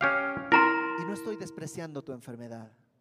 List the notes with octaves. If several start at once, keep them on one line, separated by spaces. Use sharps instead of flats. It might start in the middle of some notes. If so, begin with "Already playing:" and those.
C#4 G4 F5
E4 A#4 A#5 C6